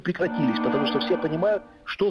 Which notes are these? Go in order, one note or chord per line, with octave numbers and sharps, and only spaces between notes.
A#3 B3 D4 D#4 D5 G5